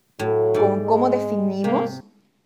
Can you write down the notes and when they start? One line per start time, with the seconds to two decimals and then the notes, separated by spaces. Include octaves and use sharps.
0.19 A2 F#3
0.54 G#2 D5
0.83 G#3
1.64 C3 A#3